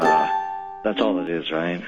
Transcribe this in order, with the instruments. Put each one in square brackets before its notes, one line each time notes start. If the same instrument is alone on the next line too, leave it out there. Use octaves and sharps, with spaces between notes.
[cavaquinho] G4 A5
[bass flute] C#4